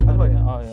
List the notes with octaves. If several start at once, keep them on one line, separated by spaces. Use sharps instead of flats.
A1